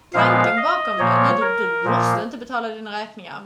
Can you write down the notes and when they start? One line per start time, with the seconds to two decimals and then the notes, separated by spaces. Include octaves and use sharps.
0.14 A#2 F3 G#3 B3 F5
0.57 D#5
0.99 A#2 F3 A#3 C#5
1.41 A#4
1.84 A#2 F3 A#3